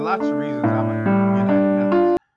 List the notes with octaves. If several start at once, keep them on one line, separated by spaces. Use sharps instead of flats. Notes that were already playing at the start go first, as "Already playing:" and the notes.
Already playing: A3
D4
A2
G3
D4
F4